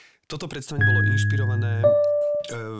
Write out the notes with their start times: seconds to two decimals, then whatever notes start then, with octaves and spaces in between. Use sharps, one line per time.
0.78 G#2 G#6
1.84 D5